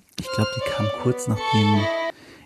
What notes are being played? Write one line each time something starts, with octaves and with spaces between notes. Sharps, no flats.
C5 F6
C#5 D5
B3
A4 C#6
E4 D#5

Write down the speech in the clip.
Ich glaube, die kam kurz nachdem